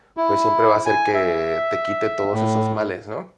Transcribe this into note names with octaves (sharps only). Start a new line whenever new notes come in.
E4
G#5
E5
A2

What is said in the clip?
pues siempre va a ser que te quite todos esos males, ¿no?